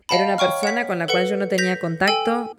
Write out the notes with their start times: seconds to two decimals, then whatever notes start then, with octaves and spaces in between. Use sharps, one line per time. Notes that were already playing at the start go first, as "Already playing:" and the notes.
0.09 D#5 F5 F#5 A5 B5
0.38 C#5 G5 C#6 F6
0.63 F#5 B6
1.08 A4 B4 F#5 C#7
1.58 G6 A#6 B6 F7
2.07 A4 G5 G#5 E6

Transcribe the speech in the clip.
Era una persona con la cual yo no tenía contacto,